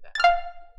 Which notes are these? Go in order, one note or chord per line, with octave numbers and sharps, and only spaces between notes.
F5 F6 A6